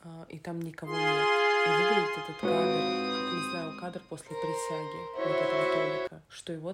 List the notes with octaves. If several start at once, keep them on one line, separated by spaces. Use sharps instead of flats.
F4 G#4 C6
G#2 C4 F4 F#4 B4 C#5 D#6
A#4 C5
E4 F#4 C5 C#5 E5